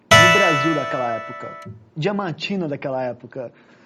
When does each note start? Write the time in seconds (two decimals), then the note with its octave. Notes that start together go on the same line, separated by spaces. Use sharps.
0.11 B4 D5 E5 F#5 A5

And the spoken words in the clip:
no Brasil daquela época? Diamantina daquela época?